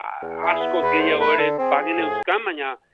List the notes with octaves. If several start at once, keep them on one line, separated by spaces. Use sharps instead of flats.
E2
E4 G#4
B3
E2 B4
A3 C5
A3 B4
D3 A4
C4 G#4
F3
A2